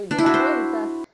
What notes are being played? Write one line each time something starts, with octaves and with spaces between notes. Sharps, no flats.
D4
E4
F#4
C5